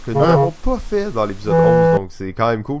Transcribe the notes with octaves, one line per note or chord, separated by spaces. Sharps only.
C#3
E3
C#3
E3